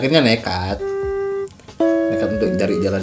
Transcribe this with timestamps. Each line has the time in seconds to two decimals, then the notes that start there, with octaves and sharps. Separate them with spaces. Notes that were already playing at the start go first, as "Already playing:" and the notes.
0.79 G4
1.80 E4 C#5
2.46 F#3
2.67 G#4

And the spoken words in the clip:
akhirnya nekat nekat untuk cari jalan